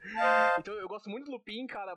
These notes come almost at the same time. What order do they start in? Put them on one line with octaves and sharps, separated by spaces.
A5 F5 D#5 C5